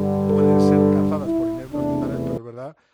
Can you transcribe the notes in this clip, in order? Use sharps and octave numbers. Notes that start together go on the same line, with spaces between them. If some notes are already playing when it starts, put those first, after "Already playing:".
Already playing: G2 D3 G3
A4
E4
E2 C3 E3 A3 D4